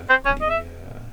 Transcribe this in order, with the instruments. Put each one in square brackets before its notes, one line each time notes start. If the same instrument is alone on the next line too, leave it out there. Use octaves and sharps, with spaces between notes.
[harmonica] C4 C5
C#4 C#5
D#5
E5